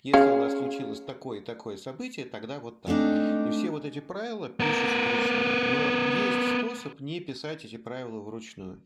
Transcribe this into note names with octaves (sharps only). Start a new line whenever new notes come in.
C#4 G#4 F5
G#3 A3 C4 D4 D#4
B3 A#4